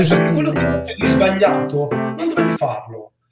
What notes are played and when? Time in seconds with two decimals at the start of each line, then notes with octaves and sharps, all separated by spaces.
0.10 E3 A3 D4 G4
0.56 E2 C3 G3
1.01 E2 C3 A3 C4
1.46 D3 G3 C4
1.91 C3 A3 C4 G4
2.37 E3 A3 E4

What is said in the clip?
positivo. perché quello che fate di sbagliato non dovete farlo.